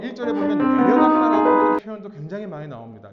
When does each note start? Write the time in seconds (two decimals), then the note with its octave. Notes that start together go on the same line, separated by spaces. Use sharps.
0.23 D4
0.41 D4
0.60 C4
0.78 B3
0.96 D#4
1.15 F4
1.33 G#4
1.45 B4
1.58 G#4